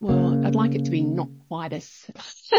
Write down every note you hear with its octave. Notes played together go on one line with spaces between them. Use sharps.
C#3 A#3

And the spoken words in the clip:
well, I'd like it to be not quite as,